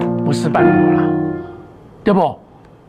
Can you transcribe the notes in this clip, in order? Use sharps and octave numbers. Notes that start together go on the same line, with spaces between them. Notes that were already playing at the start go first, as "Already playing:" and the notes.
Already playing: A#2 F3
F#2 D#3 F#3 F4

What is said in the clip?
不是办法啦，对不？